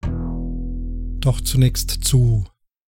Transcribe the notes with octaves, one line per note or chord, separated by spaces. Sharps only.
E1 E3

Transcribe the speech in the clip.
Doch zunächst zu